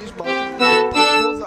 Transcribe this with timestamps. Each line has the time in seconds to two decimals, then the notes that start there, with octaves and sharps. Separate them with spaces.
0.25 C4 G4
0.60 B3 F#4 A4 E6
0.95 D4 A4 E6